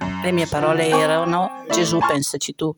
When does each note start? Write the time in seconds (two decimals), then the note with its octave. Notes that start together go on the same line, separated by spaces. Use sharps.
0.01 F#2
0.57 D3 F3
0.91 C4 G5 G#5 C#6 D6
1.70 A3 E4 D5
2.01 G#5 A5 C6 C#6 F6 A6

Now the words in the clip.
Le mie parole erano Gesù pensaci tu.